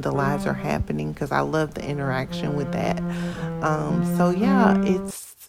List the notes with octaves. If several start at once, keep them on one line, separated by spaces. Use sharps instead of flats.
G3
F3
F3
E3
F3
G3